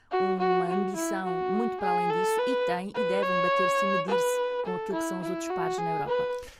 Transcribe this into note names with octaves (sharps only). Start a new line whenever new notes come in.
F#4
F#4
F#4
E4
F#4
G#4
A4
B4
B4
C#5
B4
A4
E4
E4
F#4
G#4
B4